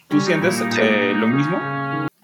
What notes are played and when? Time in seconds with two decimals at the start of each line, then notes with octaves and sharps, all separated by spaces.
0.11 G3 C#4
0.26 D#4
0.41 A#2 E4
0.56 D#4
0.71 A#2
1.31 C#4
1.61 C#3
1.92 D#3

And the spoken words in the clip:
¿Tú sientes eh, lo mismo?